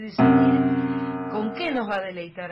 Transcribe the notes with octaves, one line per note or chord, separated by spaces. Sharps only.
F#2 C3